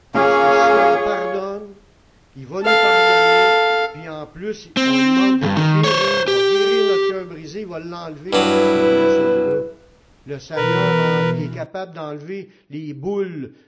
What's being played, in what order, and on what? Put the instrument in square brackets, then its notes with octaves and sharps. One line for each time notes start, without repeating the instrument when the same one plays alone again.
[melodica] A#3 C#4 F5 [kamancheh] F4 C#5 [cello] G#4
[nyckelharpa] A4 F5
[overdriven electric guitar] C4
C#2 G2
D#3
C5 C#5
G4
[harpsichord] G2 F#3 [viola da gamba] E4 [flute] B4
[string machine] B2 E3 [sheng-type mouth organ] A#4 B4